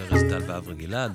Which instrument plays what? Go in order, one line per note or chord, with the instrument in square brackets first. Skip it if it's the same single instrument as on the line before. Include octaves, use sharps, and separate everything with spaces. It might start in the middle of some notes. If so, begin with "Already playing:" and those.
[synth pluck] F2 B2 C#4 G#4 A#6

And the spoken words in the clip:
ארז טל ואברי גלעד